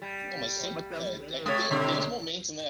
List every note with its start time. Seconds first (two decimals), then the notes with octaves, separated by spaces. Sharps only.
0.02 G3
1.46 G#3 C#5
1.70 B2 D3 G3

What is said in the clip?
Não, mas sempre é, é tem, tem uns momentos, né?